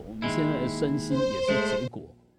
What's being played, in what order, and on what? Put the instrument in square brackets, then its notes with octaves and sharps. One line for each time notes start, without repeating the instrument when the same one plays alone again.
[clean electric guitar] D#2 G#3 E4
[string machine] C5
[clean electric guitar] G#3 A3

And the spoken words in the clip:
我们现在的身心也是结果，